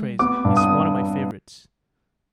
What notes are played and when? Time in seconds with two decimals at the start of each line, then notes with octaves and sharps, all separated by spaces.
0.19 B3 D6
0.45 G2
0.57 D#6